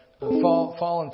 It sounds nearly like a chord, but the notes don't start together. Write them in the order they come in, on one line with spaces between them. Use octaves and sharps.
G#4 A4 C4 D#4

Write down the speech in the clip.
uh, fall, fallen